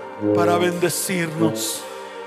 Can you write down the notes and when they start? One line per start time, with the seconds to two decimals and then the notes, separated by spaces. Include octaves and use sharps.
0.20 G#2
1.39 A2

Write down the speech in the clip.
para bendecirnos.